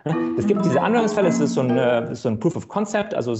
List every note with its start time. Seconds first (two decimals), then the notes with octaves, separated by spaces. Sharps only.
0.12 B3 E4 F4 B4
0.56 F3 B5
0.72 F3 C5 B5 C6
0.96 A3 D4 D#4 G#4 E5 A5
1.22 F3 A#3 C#4 D4
1.69 F4 A#4 E5 G5